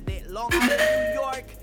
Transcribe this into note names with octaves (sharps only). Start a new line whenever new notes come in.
F4
B3
D5
D#5